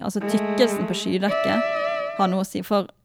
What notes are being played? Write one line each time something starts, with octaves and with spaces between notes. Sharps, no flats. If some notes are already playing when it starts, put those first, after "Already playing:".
G#3 A3
D5 E5